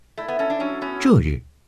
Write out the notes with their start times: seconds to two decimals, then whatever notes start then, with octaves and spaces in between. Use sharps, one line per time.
0.17 A3 E4
0.28 B3
0.39 C#4 A4
0.50 D4
0.60 F#3 C#4
0.81 B3 C#4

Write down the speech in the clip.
这日，